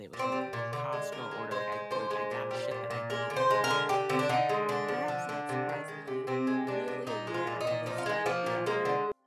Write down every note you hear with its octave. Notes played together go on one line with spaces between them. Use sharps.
A#2
C4
G3
A#2
D3
G#3
D3 A#4
G#3
G#3 C5
G#3
D3 C5
G#3
A#2
G3
A#2
A#2
G#3 A#4
D3
C5
G#3
A#4
D3
D3 G4
D3 C4
D4
D3 D#4
G#3
D3 D4
F3
D3
D3
C3
D#3
G#3
C3
C3 C4
G#3
C3 D4
C3
A#2 D#4
G#3
F4
A#2
D#4
A#2
F3 D#4
F4
G#3 D#4
F3 A#3
A#2
G#3 A#3
D3